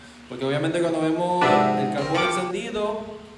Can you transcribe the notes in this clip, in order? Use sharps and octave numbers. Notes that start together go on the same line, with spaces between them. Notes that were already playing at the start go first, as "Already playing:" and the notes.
G#2 C3 D4 F#4 B4 E5
C4 A#4
F3 G5 B5 C#6 D6